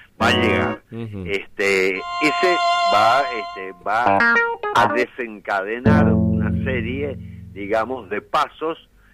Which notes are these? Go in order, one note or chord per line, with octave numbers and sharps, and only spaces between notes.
F#2 A2 G#3 B3 D#4 F#4 C#5
F5 C6
G2
A#3
A#4
G#4
A#2
D4
F2 A2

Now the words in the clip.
va a llegar. este, ese va, este, va a desencadenar una serie, digamos, de pasos